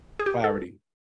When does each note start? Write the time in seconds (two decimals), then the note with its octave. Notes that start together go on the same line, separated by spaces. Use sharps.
0.19 G#4
0.26 G4
0.44 A4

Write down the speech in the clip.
clarity.